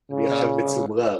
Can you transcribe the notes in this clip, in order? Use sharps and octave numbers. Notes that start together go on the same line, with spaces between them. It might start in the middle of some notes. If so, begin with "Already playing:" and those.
C#3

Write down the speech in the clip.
אני עכשיו מצומרר.